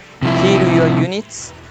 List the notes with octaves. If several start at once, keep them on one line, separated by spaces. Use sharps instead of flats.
C3 F3 E4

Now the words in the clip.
Heal your units,